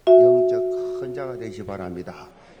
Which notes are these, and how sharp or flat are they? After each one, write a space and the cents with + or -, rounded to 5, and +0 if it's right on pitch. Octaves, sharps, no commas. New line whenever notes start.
F#4 -10 E5 +0